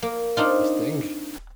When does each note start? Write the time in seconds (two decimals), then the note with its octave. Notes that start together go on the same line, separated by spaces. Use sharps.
0.02 A#3
0.37 C4 D4 D#4 F4